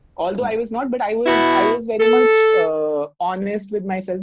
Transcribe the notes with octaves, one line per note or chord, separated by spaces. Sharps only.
B2 B3 E4 F#4
A4